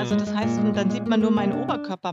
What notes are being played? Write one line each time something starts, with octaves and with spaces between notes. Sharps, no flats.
G#3
G#3
A#2
G#3
A#2
G#3
A#3
A#3
C3
D4
D4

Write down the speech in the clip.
also das heißt, dann sieht man nur meinen Oberkörper